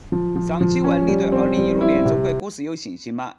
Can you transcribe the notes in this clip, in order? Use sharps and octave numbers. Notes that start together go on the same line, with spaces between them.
F3
F3
F3
C#4
G3
C4
G3
E4
C3